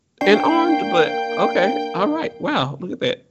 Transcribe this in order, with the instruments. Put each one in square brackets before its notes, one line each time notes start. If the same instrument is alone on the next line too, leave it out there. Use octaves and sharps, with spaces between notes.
[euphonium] A#3 [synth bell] D4 D5 C7 [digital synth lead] G5